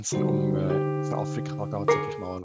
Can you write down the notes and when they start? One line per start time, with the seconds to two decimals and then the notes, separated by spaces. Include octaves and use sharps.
0.12 D3 F#3 G3 D#4 C5
0.70 G4
1.88 G#4 A#4 D6 C7 C#7